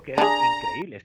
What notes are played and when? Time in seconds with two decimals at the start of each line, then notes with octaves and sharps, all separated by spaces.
0.18 D4 G#4 A#5